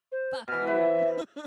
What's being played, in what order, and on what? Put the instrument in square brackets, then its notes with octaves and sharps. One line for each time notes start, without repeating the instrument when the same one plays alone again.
[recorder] C5
[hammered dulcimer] B2 E3 [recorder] F6
[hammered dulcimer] B4 C5 [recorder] E5